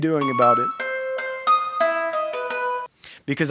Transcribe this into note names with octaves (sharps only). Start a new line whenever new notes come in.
C#6
E6
C5
C5
D#6
E4
D#5
B4
B4